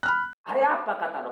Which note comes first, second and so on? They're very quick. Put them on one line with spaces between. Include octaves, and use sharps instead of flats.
F#6 F6 B5